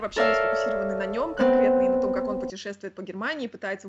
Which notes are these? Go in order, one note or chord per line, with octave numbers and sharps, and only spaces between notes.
A4 A#4 C#5 D5 E5 F5
B3 C4 F#6